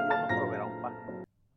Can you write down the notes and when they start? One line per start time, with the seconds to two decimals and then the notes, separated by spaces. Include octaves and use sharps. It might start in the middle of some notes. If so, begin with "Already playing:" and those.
Already playing: A#2 F#3 C4 F5 F6
0.10 A5 A6
0.29 A#1 A#2 F#3 C4 A#5 A#6
1.08 F#3 C4